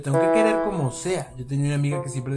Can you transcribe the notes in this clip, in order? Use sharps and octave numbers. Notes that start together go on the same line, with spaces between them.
E3
F3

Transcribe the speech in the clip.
tengo que querer como sea. Yo tenía una amiga que siempre